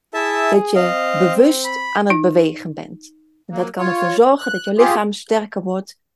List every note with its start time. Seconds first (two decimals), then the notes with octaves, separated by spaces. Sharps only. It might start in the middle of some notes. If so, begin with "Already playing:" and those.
0.14 E4 G#4 E5 A5
0.76 C4 D#5 F5
1.64 B5
2.10 D#4
3.50 F#3 A#3
3.78 F4 C#5
4.38 F#6
4.78 F4 G4 G#4